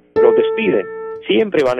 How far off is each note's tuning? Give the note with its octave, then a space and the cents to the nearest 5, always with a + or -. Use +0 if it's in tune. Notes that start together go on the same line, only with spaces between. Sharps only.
A4 +15